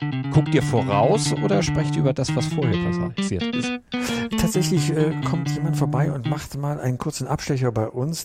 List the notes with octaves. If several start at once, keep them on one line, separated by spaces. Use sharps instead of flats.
D3
C3
C#3
D3
D#3
D3
C3
C#3
D3
D3
D3
D3
D#3
D3
D#3
D#3
E3
E3
F3
G3
A#3
B3
B3
B3
A#3
A3
D#3
D3
E3
D3
C3
C#3
D3
D#3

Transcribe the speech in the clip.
Guckt ihr voraus oder sprecht ihr über das, was vorher passiert ist? Tatsächlich äh, kommt jemand vorbei und macht mal einen kurzen Abstecher bei uns.